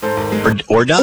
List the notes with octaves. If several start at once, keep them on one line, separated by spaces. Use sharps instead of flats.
G#2 A4 C5
G#1
G#3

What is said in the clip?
Or, or does.